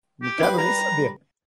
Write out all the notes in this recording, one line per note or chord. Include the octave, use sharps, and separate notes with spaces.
G4
G3 B4 C6
A#5